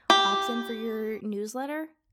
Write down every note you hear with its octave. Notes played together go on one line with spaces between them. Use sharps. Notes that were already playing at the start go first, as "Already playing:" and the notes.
G4